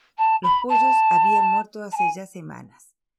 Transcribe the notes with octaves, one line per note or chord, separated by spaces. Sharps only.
A5
B5
A5
A5
G#5